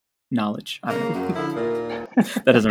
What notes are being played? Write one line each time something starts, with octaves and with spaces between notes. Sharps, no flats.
C#3 A#3
F#2
D3 F3 E4
D#2 A#2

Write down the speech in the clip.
knowledge. I don't know. that doesn't.